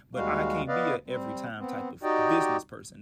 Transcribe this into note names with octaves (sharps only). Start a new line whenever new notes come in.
D#2 G3 G#3 F#4 F5
B3 B4 D5 D#5 F5
G3 C4
B3 C4
D#4 F#4 G4 D5 D#5 G5